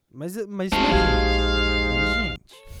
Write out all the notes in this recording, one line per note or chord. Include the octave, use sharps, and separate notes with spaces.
G#3 A3 C4 D#4 F#4 C5 F5 A5
A#1 E2 G4 F5 G#6